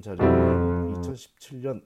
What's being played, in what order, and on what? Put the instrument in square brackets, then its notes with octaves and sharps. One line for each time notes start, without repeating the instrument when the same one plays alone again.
[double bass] F2 [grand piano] B2 G3 C4 E4